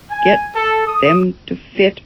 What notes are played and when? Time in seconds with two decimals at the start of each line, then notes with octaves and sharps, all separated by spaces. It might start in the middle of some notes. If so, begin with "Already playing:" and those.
0.10 G#5
0.55 A4
0.86 D#6